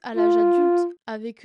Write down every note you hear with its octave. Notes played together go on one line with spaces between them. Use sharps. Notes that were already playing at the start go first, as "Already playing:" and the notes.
F4